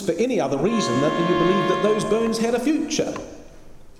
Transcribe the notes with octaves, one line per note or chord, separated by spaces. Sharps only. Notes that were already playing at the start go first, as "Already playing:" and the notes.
D#3 A3 F4 C#5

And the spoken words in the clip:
for any other reason than that you believe that those bones had a future.